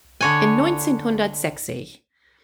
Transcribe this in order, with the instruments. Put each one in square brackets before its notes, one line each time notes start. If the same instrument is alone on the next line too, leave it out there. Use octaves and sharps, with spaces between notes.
[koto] D3 C#5 G#5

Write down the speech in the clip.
In 1960